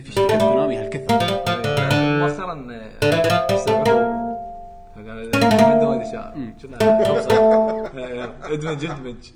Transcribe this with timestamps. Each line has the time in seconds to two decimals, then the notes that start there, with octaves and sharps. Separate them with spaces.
0.17 G3
0.29 A3
0.40 G3
1.09 A#3
1.20 F3
1.28 G3
1.47 F3
1.64 D3
1.77 C#3
1.91 D3
3.02 D3
3.12 E3
3.24 E3
3.30 F3
3.49 G3
3.67 A3
3.85 A#3
5.33 C#4
5.41 A#3
5.51 A3
5.59 A#3
6.80 A3
7.05 G3
7.30 A3